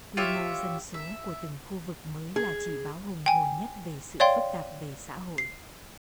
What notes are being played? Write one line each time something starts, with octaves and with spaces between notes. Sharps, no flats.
F4 G4 C#5 E5
E5
G#4
G5 G#5
C#5 D5 F5 G5 C6
C7